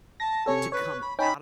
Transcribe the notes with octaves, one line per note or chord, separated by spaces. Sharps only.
A5 A#6
C3 C#4 A4 C#5
B4 C#5
B5
C#4 D#4 G5 B5